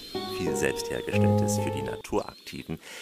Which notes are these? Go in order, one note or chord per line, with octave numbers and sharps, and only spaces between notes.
F#4
A#4
G#2
A4